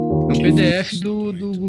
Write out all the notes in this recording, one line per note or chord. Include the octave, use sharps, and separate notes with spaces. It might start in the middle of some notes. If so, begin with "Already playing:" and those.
Already playing: D#3 A#3 F4
D#2
A#3
D#3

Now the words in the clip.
É um PDF do, do,